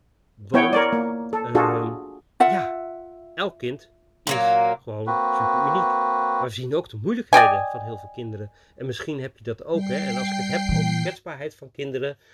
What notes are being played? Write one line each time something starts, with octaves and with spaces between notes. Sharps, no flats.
B3 E4 C#5 G5
A#4 C#5 D5
A#3
A4
D4 F4 F#4 G#4 A4
F4 E5 F#5
A#2 F#3 A#3
A#3 C4 F#4 B4
D5 D#5 G5 G#5
G3 G5 C7
A#2 E3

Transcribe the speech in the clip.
Want uh, ja, elk kind is gewoon super uniek. Maar we zien ook de moeilijkheden van heel veel kinderen. En misschien heb je dat ook. Hè? En als ik het heb over kwetsbaarheid van kinderen,